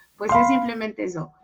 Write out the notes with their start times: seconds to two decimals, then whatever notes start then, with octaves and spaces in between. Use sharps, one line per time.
0.29 C6
0.32 F5
0.35 B5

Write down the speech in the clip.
pues es simplemente eso.